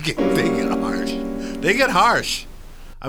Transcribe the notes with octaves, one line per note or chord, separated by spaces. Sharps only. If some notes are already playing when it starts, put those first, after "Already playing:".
F#3 G3 A#3 C#4 D4 E4